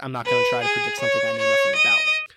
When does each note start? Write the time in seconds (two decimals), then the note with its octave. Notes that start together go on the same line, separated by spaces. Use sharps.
0.25 B4
0.63 G#4
1.00 C#5
1.38 C#5
1.76 D#5